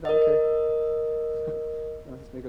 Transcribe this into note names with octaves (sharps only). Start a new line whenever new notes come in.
A#4 D#5